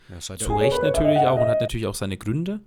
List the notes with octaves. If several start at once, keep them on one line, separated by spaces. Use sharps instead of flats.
G#4
C#5
B4
C#5
E5
D#5
F#5
E5
D#5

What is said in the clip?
Ja, Zu Recht natürlich auch und hat natürlich auch seine Gründe.